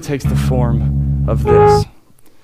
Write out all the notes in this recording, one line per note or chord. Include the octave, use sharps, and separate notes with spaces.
C#2 D3
G#1 D#2 A#2 G#4